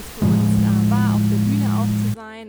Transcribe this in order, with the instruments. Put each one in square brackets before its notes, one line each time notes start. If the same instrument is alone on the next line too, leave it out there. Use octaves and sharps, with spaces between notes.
[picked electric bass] A2 F3 G#3